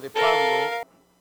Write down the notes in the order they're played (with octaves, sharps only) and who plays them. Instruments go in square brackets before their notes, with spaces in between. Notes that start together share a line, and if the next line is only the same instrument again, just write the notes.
[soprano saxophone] A4 [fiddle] A#4 F5